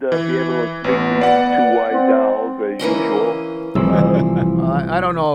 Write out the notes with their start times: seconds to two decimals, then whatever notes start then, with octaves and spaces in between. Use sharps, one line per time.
0.12 E3
0.84 A1 B3
1.21 D5 F#5
1.92 C4
2.79 E3 A#3 C#4 D#5
3.75 C2 A2 E3 F3 E6